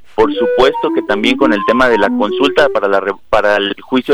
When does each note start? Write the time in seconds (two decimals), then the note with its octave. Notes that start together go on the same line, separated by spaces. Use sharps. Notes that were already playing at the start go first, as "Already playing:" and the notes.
0.23 D4
0.35 B4
0.74 A#5
0.87 E4
1.08 G4
1.23 C#4
1.39 D#4
1.57 C6
1.91 A#5
2.06 B3
2.28 F#4
2.58 G4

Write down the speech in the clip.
Por supuesto que también con el tema de la consulta para, la, para el juicio